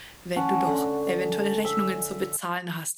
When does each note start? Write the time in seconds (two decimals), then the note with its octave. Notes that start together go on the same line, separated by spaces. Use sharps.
0.36 C#4 F#5 A5
0.66 D3
1.65 E5 G#5